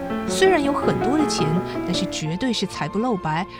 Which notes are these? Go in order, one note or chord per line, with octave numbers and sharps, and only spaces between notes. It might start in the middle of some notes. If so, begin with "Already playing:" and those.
Already playing: C#4
A3
F#3
E4
C#4
B2 G#4
E4 F#4
A3 G#4
B2 G#4
B2
E4
D4